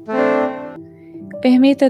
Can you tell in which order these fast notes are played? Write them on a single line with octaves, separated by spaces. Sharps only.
A3 C4 D4